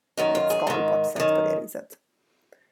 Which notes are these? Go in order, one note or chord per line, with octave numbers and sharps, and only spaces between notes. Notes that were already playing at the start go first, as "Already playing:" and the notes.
F#2 D#3 D#4
F4
G#4
G#2 D#3
F#2 D#3